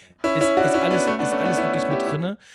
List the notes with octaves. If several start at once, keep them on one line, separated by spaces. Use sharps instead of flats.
C#4 E4
C#4 E4
D4 F#4
C#4 E4
B3 D4
A3 C#4
B3 D4
A3 C#4
B3 D4
C#4 E4
C#4 E4
E4 G4
C#4 E4